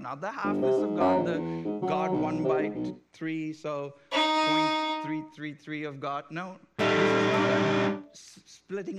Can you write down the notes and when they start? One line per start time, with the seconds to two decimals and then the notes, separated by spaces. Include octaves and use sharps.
0.44 G1
0.62 C3
0.77 G#2
1.00 F#2
1.16 A#1
1.34 E2
1.65 G#2
1.82 F#3
2.13 B1
2.44 C3
2.59 G#2
2.75 B1
4.12 D#4
6.79 G3 D#4 A4 E5
7.34 D4